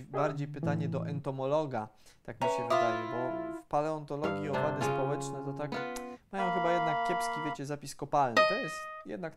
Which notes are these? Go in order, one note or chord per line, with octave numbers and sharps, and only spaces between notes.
G4 G#4 D#5 E5 D#6 E6
D3
A2 E3
C#4 B4 E5 A#5
E4 F4 D6 D#6
G2 F5
C3 D4 C5
C#3 C#4 F4
B3 F4 B4
A#3 F5 B5
D#5